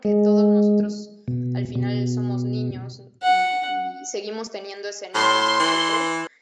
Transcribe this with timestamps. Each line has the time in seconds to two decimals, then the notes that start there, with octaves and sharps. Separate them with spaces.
0.05 G#3
1.28 B2
1.75 B2
3.22 F#5
5.14 A2 C6
5.60 E3